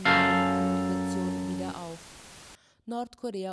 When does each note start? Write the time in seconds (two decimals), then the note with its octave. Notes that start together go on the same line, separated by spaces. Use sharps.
0.05 F#2 A4 F5